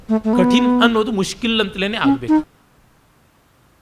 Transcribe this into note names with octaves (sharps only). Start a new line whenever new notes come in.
A3
A3
B3
C#4
D#4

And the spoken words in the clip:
ಕಠಿಣ್ ಅನ್ನೋದು ಮುಷ್ಕಿಲ್ ಅಂತಲೇ ಆಗಬೇಕು.